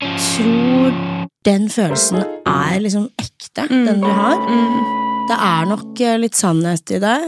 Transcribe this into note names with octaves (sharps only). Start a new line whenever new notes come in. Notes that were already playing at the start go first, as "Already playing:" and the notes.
F3 C#4
G3 A3 A#3 A#4 C5 E5
D#4 F4 G#4 A4
F#2 C3 F3 F#3
C#3 A3 C#5 B5